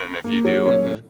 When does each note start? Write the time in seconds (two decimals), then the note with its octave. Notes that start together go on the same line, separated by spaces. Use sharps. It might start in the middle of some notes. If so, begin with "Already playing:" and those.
0.24 A#3
0.45 F#3
0.66 C#4